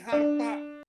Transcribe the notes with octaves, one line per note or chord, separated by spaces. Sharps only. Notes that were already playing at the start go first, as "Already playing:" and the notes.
D4